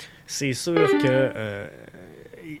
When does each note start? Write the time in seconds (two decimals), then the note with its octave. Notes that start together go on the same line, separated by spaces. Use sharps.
0.77 G#4
0.85 G4
0.93 D4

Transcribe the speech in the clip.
C'est sûr que euh,